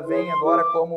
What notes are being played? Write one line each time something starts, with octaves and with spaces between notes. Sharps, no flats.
E4 G#4 C#5 C6
E4 G#4 C#5 D6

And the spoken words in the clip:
venha agora como